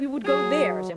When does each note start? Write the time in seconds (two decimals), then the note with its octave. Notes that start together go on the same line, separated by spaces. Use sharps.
0.25 F#3 G#4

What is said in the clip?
we would go there. Zeg